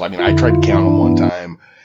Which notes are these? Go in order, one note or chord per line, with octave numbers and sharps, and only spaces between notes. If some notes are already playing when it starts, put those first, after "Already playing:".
F4
F2 D3 E4
F4
G2 E3 E4
D4
B3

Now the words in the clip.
I mean, I tried to count them one time,